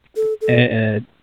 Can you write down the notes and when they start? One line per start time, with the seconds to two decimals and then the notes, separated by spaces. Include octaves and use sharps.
0.16 A4
0.41 A4